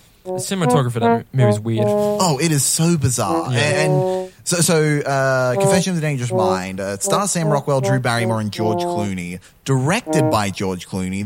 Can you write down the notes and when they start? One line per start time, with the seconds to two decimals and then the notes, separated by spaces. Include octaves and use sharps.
0.26 F#3
0.64 B3
1.02 A#3
1.40 G#3
1.78 G#3
3.28 E3
3.66 F#3
5.54 G3
6.31 F#3
7.05 G3
7.43 G#3
7.82 G3
8.19 F#3
8.57 F3
10.07 D#3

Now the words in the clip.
the cinematography for that mo- movie is weird. Oh, it is so bizarre. Yeah. And so, so uh, Confession of the Dangerous Mind uh, it stars Sam Rockwell, Drew Barrymore, and George Clooney. Directed by George Clooney.